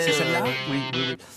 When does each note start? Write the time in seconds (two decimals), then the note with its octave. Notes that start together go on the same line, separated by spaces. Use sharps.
0.08 D4
0.46 C3
0.94 E3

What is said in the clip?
c'est celle-là? euh, Oui, oui, oui.